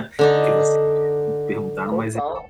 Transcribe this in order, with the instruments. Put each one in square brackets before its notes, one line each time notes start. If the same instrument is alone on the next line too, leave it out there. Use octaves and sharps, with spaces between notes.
[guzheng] D3 D4 D#4